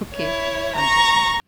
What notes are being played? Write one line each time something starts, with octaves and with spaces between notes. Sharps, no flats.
E4 C#5
A#5 C#6